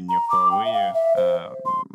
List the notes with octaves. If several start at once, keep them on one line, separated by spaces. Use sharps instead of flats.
A#5
D6
G5
E5
F5
E5
C5
C6